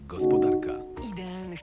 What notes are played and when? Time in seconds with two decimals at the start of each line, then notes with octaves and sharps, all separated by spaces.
0.17 C#3 A3 C#4 D#4 F#4